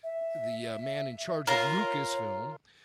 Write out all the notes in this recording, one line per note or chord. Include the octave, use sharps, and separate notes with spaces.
E5
F4 A#4 C#5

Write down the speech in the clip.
the uh, man in charge of Lucasfilm,